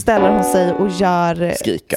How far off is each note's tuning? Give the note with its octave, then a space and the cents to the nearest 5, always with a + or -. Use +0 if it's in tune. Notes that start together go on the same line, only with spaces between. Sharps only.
B3 +0 D4 -40 F#4 +0